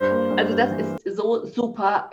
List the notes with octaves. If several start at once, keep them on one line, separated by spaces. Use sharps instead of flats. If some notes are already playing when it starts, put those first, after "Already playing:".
Already playing: G2 C5
A#3
G2
G2
E3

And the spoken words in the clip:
Also das ist so super.